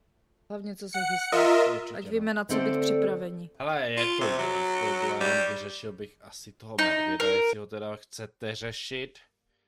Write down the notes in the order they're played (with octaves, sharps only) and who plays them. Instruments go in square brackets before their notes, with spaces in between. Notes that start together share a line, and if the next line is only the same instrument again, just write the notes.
[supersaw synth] F#5 C#7
F4 A#4 D#5 E5
[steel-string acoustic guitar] D3 A3 C4 A4 C5 D5
[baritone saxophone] F4
C3
F#3
G3
[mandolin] D#4
A#4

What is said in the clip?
Hlavně, co se chystá. To určitě Ať no. víme, na co být připraveni. Hele, je to jejich problém, vyřešil bych asi toho medvěda, jestli ho teda chcete řešit.